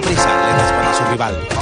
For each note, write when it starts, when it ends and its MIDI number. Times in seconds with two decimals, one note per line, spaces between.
0.17 1.13 61
0.17 1.13 65
0.17 1.13 69
0.17 1.13 72